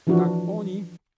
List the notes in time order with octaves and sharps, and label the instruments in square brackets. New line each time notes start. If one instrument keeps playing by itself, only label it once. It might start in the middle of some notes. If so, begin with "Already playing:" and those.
[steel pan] E3 F3 D4 E4 F#4